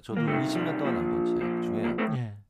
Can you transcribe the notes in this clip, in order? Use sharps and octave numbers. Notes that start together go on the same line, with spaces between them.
A#3
C3 D#3 A3
G3
A#2 F3
A#2 F3
G3 A#3
A2 A3 C4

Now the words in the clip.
저도 음. 20년 동안 안 본 책 중에 네.